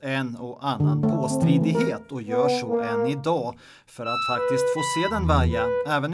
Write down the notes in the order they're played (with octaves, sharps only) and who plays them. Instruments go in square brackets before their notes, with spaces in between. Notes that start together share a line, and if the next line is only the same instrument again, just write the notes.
[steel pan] D3
A3
C4
E3
A3
A#4
[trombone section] B3
A#3
[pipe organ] E6
B4
B5
E2
B4